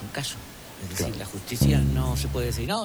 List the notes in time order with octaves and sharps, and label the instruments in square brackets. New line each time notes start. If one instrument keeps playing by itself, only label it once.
[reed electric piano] C#2